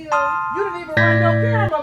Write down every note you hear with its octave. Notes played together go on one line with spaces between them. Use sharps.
A5 C6 D#6 F6
A2 D5 G6 G#6 A#6 B6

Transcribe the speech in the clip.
You. didn't even run no camera.